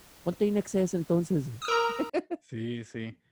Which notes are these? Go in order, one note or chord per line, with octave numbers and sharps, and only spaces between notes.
A#4 A#5 D#6 E6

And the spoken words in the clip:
ponte Inexcess entonces. Sí, sí.